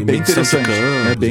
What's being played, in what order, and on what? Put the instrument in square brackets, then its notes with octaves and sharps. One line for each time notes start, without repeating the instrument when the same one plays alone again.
[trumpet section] F4 A#4 D5 F5